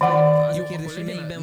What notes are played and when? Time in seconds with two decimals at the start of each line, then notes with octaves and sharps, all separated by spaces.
0.01 D#3 D5 F#5